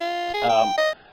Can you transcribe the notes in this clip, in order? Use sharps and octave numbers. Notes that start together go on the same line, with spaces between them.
F4
G#4
G5
D#5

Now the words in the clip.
Um,